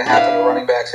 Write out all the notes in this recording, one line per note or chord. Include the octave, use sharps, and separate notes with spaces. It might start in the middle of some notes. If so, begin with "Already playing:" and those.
D4 E4 B4 F5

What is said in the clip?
to happen to running backs.